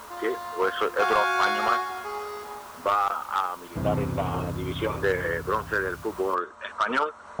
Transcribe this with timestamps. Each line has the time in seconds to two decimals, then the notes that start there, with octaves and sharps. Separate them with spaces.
0.10 F4
0.99 F#4 F5 G#5
2.04 G#4
3.75 B1 E2 G2 C3